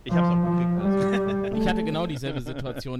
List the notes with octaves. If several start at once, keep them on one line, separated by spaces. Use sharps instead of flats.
F3
F3
G3
A3